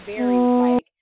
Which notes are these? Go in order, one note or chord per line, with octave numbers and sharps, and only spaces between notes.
B3